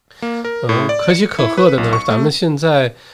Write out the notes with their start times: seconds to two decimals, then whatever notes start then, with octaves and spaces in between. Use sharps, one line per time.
0.22 A#3
0.45 A#4
0.69 A2
0.89 D5
1.10 C#7
1.39 E4
1.57 B4
1.78 B1
1.93 C#6
2.10 A3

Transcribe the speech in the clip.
嗯，可喜可贺的呢，咱们现在